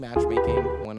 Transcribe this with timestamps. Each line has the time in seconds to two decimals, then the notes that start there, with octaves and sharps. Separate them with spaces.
0.16 D2 F4 G#4
0.37 G4 B4
0.47 D2
0.57 G4 B4